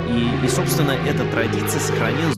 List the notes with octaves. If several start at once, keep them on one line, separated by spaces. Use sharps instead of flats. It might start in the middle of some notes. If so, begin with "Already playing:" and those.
Already playing: E2 C#3 E3 F#4
F4 G4
G#2 D#3 F#4 G#4
G4 A4
G#4 A#4
A4 B4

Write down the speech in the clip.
И, и, собственно, эта традиция сохранилась